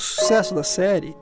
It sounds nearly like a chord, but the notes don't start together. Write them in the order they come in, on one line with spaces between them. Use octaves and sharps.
D#5 F#4 C6 F5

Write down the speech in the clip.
sucesso da série